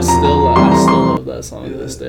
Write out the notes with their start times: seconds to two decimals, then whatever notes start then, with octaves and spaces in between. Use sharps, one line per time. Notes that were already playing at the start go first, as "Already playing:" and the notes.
Already playing: E1 E2 C3 F3
0.08 A#5
0.25 A#5
0.56 F1 F2 E3 G3 C6
0.71 A#5
0.88 C6